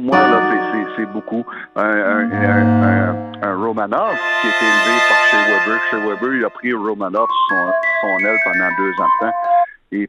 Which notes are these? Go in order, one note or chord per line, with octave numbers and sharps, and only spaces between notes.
D#4 F#4 D5 D#5
A#3
G#2 A#3
F4 C5 D#5 E5 A5
C#6
C6
G#6
E5
B6
C#7
G6
A6
B5
C6
F5
F5